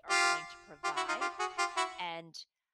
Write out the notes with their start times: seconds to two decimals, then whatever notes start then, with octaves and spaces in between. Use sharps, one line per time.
0.10 F4 G4
0.84 F4 G4
0.96 E4 F#4
1.08 D#4 F4
1.21 F4 G4
1.39 F#4 G#4
1.58 F4 G4
1.77 E4 F#4